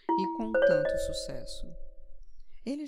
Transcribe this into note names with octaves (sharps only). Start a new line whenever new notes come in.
E4
E4
C5
C#5
C5
D#5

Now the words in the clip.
e com tanto sucesso. Ele